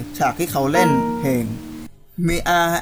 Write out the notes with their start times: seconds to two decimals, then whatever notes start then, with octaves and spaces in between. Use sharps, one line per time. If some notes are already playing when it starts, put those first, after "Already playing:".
Already playing: D4
0.75 F3 A#3 D#4 A#4